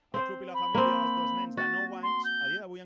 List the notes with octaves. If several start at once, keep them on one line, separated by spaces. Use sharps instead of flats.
C4 C5
B5
A#3 C4
F#4 A6
C6
G6